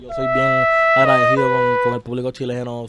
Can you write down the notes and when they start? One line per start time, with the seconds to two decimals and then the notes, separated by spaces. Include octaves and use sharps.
0.12 E5
1.06 D#5
1.37 B4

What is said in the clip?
Yo soy bien agradecido con, con el público chileno.